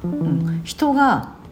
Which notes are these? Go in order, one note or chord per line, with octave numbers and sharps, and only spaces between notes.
F3
D4
E3